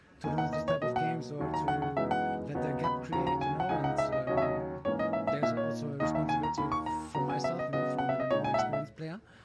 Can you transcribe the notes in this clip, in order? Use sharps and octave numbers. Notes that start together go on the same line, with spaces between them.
E2 D#3 A#3 D#4 G#5
F#5
D#5
C#5
B2 F#3 A#3 D#5
F#5
D#2 D#3 F#3
A#5
F#5
F#5
F#2 E3 G#3 B3 D#4 E5
F#5
D#2 C#3 F#3 B3 D#4
B5
D#2 C#3 F#3 A#5
A#5
G#5
F#5
C#2 C#3 G#3 D#4 G#5
F#5
E5
D#5
D#2 C#3 F#3 C#4 D#5
E5
D#5
G#2 E3 A#3 C#4 C#5
D#5
E5
E5
A#2 A#3 D#4 E5
C#5
D#2 D#3 A#3 D#4 D#5
E5
G#5
A#5
D#2 D#3 A#3 B5
C#6
A#5
C#3 F#3 B3 A#5
G#5
E5
D#5
C#3 F#3 B3 D#5
F#5
E5
D#5
A#2 G#3 D#4 C#5
G#5
E5
F#5
E5